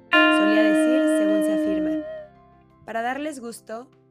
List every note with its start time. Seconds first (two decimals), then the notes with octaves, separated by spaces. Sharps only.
0.13 D#4 F4 D#5